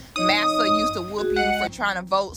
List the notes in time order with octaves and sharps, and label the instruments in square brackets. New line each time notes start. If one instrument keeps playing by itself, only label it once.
[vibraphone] D#4 C#5 D#5 [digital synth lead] D#6
[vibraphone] F#4 G#4
[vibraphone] G#3 D#5 [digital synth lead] F#5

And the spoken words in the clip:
Massa used to whoop you for trying to vote.